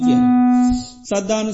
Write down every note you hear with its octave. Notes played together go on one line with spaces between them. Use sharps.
B3